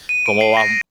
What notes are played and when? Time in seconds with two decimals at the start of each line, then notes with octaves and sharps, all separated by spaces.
0.09 D#7
0.26 D7
0.41 C7
0.57 A#6